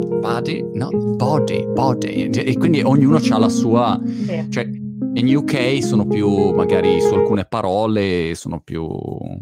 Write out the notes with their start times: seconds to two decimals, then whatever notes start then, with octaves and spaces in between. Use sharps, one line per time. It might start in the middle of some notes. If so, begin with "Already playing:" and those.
Already playing: C3 F3 G#3 F4 G#4 A#4
0.12 A#4
0.94 A#2 G#3 G#4
1.26 C5
1.34 A#4
1.76 D#4
2.16 C4
2.56 A#2 G#3 C4
2.84 A#3
3.11 A#3
3.24 C4
3.36 A#3
4.20 C3 G#3
5.02 C4
5.29 D#4
5.57 F4
5.83 C3 G#3 F4
6.11 G#4
6.38 G#4
6.49 A#4
6.61 G#4
6.72 A#4
6.83 G#4
6.94 A#4
7.05 G#4
7.16 A#4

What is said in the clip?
body? No, body, body. E quindi ognuno ha la sua... Sì. Cioè, in UK sono più, magari su alcune parole, sono più...